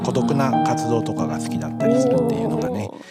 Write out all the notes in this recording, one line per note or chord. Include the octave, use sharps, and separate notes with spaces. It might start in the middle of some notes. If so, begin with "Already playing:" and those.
Already playing: E2 A#2
A#2
D#3 G5
D#3
A#2
A#2
C#3 E5
E2
D#3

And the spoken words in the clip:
孤独な活動とかが好きだったりするっていうのがね、